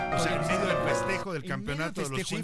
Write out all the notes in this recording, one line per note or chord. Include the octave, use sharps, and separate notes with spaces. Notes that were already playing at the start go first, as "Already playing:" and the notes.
Already playing: B1 F5 G5
D#5 F5
A#2
D5 E5
E5
B1 C#5 D#5
C5 D5
A#2
B4 C#5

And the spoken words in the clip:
O sea, en medio del festejo del campeonato de los Chiefs.